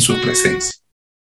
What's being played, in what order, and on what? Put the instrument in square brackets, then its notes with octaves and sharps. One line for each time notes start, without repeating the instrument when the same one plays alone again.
[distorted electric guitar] F#4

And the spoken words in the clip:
su presencia